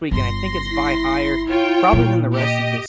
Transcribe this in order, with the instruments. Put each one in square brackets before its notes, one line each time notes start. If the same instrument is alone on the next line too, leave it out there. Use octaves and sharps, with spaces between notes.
[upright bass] G1 [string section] C6 A#6
[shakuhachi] E4
[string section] F4 C#5 G5
[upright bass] A#2
[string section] G4 D#5